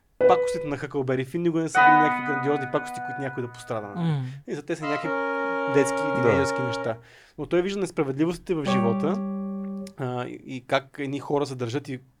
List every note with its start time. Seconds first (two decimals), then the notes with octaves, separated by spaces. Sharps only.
0.21 B4
1.75 B3 B4 D#5 F#5
4.82 D#5 F5 B5 C6 E6
5.03 C#4 A#4
8.66 G3 G4 C#5 D6